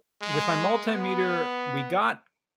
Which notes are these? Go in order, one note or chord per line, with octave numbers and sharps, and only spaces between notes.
G#3
B3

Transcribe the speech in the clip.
with my multimeter, we got